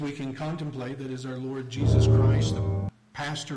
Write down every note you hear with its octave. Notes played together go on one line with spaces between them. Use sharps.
A#1 D#2 A2
G2